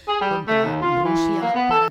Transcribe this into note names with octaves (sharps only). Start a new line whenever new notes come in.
G#4
G3
A3
D#2
F4
E3
A#3
B3
A4